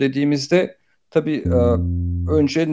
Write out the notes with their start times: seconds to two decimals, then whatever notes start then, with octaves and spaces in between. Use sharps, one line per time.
1.45 F2